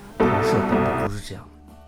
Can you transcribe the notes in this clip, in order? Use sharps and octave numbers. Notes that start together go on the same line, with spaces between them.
C2 B2 A4
C2 B2